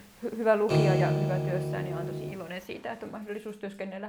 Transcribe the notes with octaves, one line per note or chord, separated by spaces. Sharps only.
D2 D#3 E3